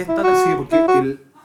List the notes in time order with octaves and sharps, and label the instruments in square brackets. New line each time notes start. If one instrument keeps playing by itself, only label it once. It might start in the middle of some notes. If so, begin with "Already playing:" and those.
[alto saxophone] E4
F#4
E4
F#4